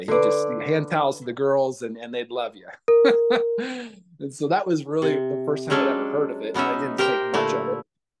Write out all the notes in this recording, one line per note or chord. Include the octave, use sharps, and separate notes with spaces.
D3 A4 B4 D5
A#4
C3
F#3 G#3 C#4 D4 A4
B2 B3 C#4 D#4 E5
G4 A#4 C5 G5
A#2 D3 A3 E4